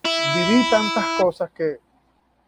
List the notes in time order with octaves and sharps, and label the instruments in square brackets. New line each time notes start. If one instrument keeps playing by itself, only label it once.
[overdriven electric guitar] E4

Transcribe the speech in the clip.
viví tantas cosas que